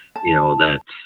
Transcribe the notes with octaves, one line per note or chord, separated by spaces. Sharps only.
A5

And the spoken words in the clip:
you know, that's